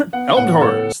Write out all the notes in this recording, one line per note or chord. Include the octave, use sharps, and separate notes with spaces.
B3 F#5
A2 F#5
A2 A4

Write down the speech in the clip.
Helmed horrors.